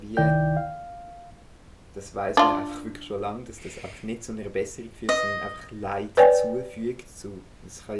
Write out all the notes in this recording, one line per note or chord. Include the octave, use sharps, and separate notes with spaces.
C2 D#3 E4 D5 G5 G6
F5
D4 F4
D#5
B4 C#5 D5 G5 G#5